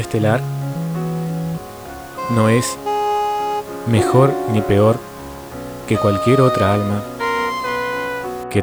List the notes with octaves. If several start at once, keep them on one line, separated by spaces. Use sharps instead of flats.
C#3
E3
C5
G#4
C#4 D4 F4 F#4
D#5
A#4 C6
B4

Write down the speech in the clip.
estelar no es mejor ni peor que cualquier otra alma que